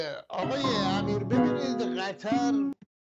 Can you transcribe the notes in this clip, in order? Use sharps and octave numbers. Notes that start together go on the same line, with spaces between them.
C#3 D#4 E5
D2 A#2 G3 C#4 C6
B3 F#4 G#4 B4 F5
C#4